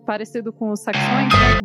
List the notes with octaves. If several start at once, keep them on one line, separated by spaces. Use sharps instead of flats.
C#2
G1 F3 A3 D#6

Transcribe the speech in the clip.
parecido com os saxões, né, que